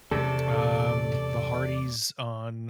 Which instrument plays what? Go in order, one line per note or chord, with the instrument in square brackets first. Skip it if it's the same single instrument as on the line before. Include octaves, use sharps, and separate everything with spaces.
[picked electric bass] E2 A3 C#4 [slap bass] C3 [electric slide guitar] A4 [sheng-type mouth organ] D5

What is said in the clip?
Um, the Hardee's on.